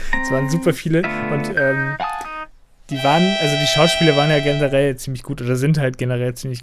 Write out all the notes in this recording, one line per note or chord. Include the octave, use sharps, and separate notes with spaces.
C4 A#5
D3 A3 B3 F4 E5
D#4 G6
F5 F#5 G#5 A5 D#6
D#4 D#6
E5 G5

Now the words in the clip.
es waren super viele und ähm, die waren, also die Schauspieler waren ja generell ziemlich gut oder sind halt generell ziemlich